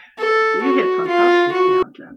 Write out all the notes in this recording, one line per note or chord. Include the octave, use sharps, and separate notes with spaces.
A4
F#4
F4
F#4